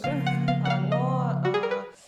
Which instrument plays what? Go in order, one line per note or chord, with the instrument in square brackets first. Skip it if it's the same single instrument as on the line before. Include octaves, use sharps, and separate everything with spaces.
[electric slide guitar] C#3 F3 A#3 F4 [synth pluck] F5
[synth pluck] F#5
F5
F#5
F5
D#5
F#4
G#4
A#4
B4